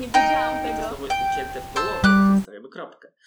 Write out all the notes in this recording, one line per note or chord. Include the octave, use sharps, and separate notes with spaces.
D#4 A#4 G5
G5
C5 A5 E6
G3 D6 F#6